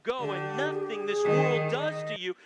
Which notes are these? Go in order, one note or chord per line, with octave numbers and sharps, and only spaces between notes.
D3 G4
G#4
G4
G#4
D#3
D#5